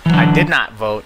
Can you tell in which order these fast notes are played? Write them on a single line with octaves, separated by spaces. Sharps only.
E3 F#3 D3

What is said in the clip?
I did not vote.